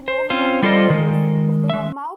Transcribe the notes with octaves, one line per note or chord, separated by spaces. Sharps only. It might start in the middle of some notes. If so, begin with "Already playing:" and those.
C5
C4 C#4 F4 C5
G3 F4 A4 C5 D5 D#5
D#3 G#3
G#3 E5